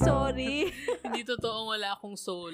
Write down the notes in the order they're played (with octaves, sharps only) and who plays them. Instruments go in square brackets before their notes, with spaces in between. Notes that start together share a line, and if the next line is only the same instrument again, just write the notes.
[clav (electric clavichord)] C2 C4 E5 A5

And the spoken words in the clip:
Sorry. hindi totoong wala akong soul.